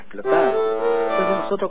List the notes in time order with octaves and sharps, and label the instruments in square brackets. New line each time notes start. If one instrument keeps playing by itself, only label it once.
[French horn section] C3 [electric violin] G4
[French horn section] A2 [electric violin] A4
[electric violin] A#4
D5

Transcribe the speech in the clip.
explotar. Entonces nosotros